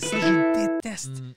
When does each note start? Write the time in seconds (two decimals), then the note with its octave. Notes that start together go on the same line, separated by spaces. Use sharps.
0.02 B4
0.12 A4
0.22 E4